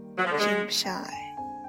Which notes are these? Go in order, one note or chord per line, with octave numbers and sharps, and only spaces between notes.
F#3
F3
D3
G#3